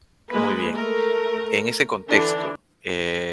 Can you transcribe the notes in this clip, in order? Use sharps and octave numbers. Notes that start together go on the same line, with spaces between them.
G#3 A#3 B4
A3 A#4
D3 E3 D4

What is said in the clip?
Muy bien. En ese contexto,